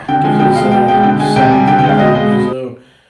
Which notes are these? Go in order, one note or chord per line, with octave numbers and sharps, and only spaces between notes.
D3 G5
F3 G#3 G#5
B2 G5
G#3 F5
B2 G5
G#3 G5
D3 G5
G#3 G#5
C3 G5
G3 G#5
D3 G5
G5
G#3
F5
B2 D#5
G#3
B2